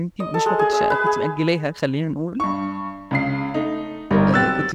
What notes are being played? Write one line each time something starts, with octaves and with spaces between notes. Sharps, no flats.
D#5
A4
G#3
G#4
E5
B4
G#4
G2 C#6
C#2 C#3 C7
A3 D#4
G1 G3 D#4 A#4
F#3 C4 G4 E6 F#6 A6